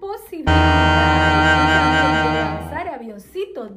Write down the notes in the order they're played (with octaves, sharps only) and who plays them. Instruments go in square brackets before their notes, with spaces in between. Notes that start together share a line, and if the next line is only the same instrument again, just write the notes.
[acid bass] E2 [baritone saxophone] D#3